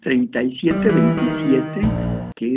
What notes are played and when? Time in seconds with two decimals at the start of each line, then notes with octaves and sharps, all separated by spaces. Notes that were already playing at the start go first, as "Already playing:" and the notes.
0.71 G3
0.89 E3
1.17 D#3
1.83 A#1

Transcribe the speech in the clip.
37, 27, que